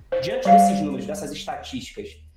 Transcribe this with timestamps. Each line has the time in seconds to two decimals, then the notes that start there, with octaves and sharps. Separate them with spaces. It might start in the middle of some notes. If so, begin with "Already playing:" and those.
0.12 C5
0.45 G3 F5